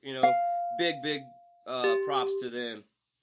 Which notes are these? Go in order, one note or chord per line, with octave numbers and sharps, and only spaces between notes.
F5
G4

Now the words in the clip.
You know, big, big uh, props to them.